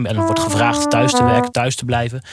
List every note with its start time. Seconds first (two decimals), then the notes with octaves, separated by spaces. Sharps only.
0.17 E4
0.49 D4
1.12 B3